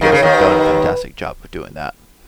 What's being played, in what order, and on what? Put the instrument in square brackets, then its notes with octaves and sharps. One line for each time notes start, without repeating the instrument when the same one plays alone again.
[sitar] D#2 D#3 [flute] A#4
[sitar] C#3
[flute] C#5
[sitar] D#2 D#3
[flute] B4